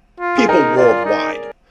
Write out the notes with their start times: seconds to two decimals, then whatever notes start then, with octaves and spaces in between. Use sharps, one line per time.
0.21 F4
0.38 G#4
0.48 D#4 A#4
0.77 F4 D5
1.05 D#4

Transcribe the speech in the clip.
people worldwide,